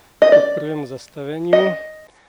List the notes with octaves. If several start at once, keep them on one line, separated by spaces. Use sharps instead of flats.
D#5
D5
D#5